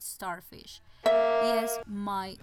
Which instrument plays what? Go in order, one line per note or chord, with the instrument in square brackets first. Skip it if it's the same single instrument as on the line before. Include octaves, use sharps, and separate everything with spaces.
[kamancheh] A#3 [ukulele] E5